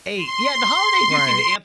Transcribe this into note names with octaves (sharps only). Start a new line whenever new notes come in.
C6